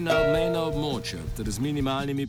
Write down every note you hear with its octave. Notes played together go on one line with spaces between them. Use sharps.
A#4 E5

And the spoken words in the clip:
na obmejna območja ter z minimalnimi